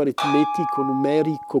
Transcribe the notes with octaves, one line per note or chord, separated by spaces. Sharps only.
G#5 D6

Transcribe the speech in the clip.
aritmético, numérico,